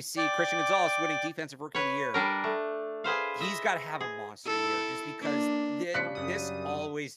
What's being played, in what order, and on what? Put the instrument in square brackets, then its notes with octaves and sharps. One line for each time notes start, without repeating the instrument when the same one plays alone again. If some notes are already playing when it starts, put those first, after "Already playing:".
[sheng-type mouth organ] D5 G5 D6
[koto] B4 C#5
G3 D4 A#4
A3
G#4 B4 C5 F5
D#5 E5
G#4
[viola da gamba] E4 A4
A#3 D4
[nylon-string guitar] C#3 D4 [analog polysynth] F3 [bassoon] G3 [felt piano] F#6 B6 C#7
[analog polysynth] F#2 D#6